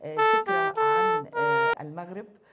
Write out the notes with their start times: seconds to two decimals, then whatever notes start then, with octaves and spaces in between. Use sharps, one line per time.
0.18 A4
0.47 G4
0.77 A4
1.36 A#4